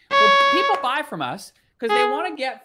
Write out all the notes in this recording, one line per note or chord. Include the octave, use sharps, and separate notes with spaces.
C#5
G#4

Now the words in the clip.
Well, people buy from us because they want to get